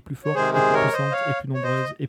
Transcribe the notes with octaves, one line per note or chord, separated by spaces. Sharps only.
C#5
C3 D#3 G#3 G#4 C5
G#4 C5
A#4 C#5
C5 D#5
C#5 F5
C#5
C5 D#5